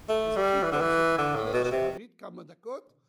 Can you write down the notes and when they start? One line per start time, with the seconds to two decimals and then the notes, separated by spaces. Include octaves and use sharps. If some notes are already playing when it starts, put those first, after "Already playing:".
0.09 A3
0.36 G3
0.63 E3
0.72 D3
0.81 E3
1.18 D3
1.35 A2
1.53 B2
1.64 B2
1.71 C3